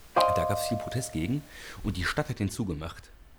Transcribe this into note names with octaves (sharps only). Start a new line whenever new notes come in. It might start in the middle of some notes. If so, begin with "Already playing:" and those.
C5 D5 D#5 F5 G#5 C6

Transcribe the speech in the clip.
da gab es viel Protest gegen und die Stadt hat den zugemacht.